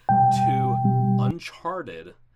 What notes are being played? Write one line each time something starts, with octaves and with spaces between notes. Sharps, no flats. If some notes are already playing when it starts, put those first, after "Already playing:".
B2 G3 G5
B2 G3